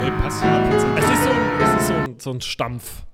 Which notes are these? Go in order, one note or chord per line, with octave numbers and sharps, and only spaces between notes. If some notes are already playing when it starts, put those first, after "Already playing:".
Already playing: A1 G#2 D#3 F#4
B1 A2 E3 G3 F#4
G#4
F#1 F2 D3 G3 A4
A#4
B4
A#4
D2 C3 F3 G#3 A4